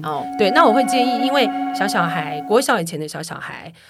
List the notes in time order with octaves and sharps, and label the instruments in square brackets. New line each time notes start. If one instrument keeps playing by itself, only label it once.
[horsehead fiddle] C#4 F#5